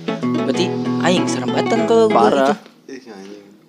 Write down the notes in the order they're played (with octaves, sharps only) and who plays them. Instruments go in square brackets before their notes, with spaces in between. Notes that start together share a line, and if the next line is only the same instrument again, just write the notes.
[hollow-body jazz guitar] A3 C#4
B2
D#4
A3 C#4
B2 G#3 B3
B2
B2 C#4 E4
C#4 E4
B2 A4
G#4
F#4
A2 E3 E4 G#4
A2 E3 E4 G#4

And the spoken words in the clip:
Berarti aing serem banget kan kalau gua parah.